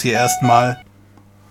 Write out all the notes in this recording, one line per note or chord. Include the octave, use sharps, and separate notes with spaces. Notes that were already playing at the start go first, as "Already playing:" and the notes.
F#5
F#5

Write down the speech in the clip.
hier erstmal